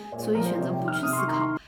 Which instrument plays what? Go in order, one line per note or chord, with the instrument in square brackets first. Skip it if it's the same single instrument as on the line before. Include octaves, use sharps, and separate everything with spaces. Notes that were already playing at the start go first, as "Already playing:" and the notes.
Already playing: [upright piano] G#3
A#2 C#5
C5
F3 A#4
C5
C3 C#5
G5
D#3
F6
C3 D#6
C6
C#6
D#3 A#5
C6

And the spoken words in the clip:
所以选择不去思考。